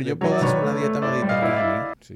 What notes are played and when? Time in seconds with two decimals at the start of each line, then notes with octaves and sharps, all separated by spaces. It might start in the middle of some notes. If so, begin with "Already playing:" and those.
0.21 F#3 C#5
0.32 D5
0.41 D#3 B4 C#5
0.62 A3
0.82 A3
1.02 E4 C5 D5
1.22 G3
1.29 D#5 F5
1.42 E4 F5
1.56 D5 E5
1.62 E4